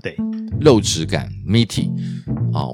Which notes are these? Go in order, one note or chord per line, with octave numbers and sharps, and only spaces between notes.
A3
D#1 F#2 A2 C#3
G1
C3 F3 A3
A#1 C3 A3 D4
A#2 F3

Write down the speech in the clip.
对，肉质感，meaty 啊、哦！